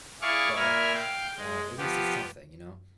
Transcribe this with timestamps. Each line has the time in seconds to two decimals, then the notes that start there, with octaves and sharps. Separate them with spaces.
0.22 E4 G#4 D5 F5 C#6
0.56 A#2 A#4 E5 G#5 B5 F6
0.94 F5 G5 G6
1.37 G#3
1.78 F3 B3 G4